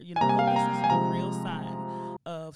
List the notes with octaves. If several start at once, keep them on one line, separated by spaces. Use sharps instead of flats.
G#5
C3 G3 A#3 A#5
G#5
F5
G5
A#5
G#5
C3 F3 G#3 A#5